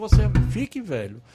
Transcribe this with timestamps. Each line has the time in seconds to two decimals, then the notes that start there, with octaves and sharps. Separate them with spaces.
0.12 B2
0.35 B2